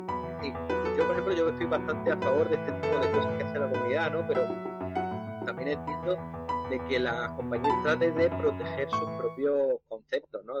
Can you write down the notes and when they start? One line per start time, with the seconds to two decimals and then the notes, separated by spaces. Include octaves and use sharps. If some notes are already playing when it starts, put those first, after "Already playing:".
Already playing: F#3
0.08 E2 B5
0.23 E3
0.39 E2
0.55 E2
0.70 F#3 B4
0.84 F#3 A4
0.99 E2 B4
1.15 E2
1.30 E2
1.46 B2
1.61 E2
1.76 F#3
1.91 A2
2.07 F#3
2.21 A2 B4
2.37 A2
2.53 E3
2.68 F#2
2.83 E3 A4
2.92 B4
2.98 F#2 A4
3.13 A2 B4
3.28 E3
3.43 A2
3.59 A2
3.74 A2 B4
3.89 A2
4.05 E3
4.19 A2
4.35 F#3 E5
4.50 F#3
4.65 F#3
4.80 F#2
4.95 F#3 F#5
5.11 A2
5.27 A2
5.42 F#3
5.57 E3
5.72 E2
5.87 E3 B5
6.03 E3
6.18 E2
6.34 E2
6.48 E2 B5
6.64 E2
6.79 E2
6.95 E3
7.10 E3
7.24 E2
7.40 B2
7.55 E2
7.64 A5
7.70 F#3 B5
7.85 B2
8.01 E3
8.16 F#2
8.31 F#2
8.46 F#2
8.62 E3
8.77 E3
8.92 A2 C#6
9.07 E3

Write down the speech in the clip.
Es decir, yo, por ejemplo, yo estoy bastante a favor de este tipo de cosas que hace la comunidad, ¿no? Pero también entiendo de que las compañías traten de proteger sus propios conceptos, ¿no?